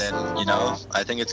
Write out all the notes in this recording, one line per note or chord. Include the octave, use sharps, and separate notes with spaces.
E2 D3 F3 D4
D4
E4
G2 E3 E4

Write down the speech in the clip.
and you know I think it's